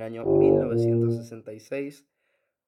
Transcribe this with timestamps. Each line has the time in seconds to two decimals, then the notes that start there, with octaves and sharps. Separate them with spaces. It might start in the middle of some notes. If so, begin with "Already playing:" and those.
0.24 G1
0.70 A#2